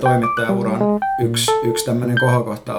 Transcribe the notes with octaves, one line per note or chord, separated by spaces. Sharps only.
G5
D6
F#6
G3
G#3
G5
A#2
A4
B2
G6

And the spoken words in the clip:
toimittajauran yksi, yksi tämmöinen kohokohta